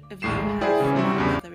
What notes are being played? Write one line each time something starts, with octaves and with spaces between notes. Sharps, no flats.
A#1 D#2 A2 C7 E7
G#3
E4 G#4 C5 D5 G5
C#3 E3 C#4
C3 F#3 G3 C4 E4 F#4
E2 G2 C#3